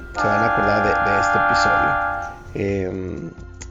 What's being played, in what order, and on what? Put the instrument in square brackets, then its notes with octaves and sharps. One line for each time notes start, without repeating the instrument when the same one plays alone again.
[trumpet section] D4 F5 G5 G#5